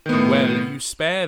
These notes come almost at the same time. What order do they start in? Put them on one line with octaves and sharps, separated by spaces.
D#3 B3 A2